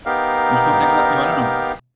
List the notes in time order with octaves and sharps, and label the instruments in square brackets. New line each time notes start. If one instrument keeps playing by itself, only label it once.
[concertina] B3 D#4 G4 A#4 F5